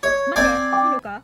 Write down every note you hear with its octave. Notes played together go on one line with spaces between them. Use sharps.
C#5
C4 D5 G#5
G5 D6